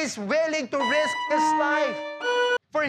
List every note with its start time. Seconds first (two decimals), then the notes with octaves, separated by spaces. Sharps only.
0.81 B5
1.29 D#4 A#5
1.69 D5
2.22 B4 F#6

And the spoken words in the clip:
is willing to risk his life for